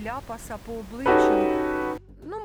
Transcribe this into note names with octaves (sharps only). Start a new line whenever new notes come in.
C#4 D#4 F#4 G4 A4 B4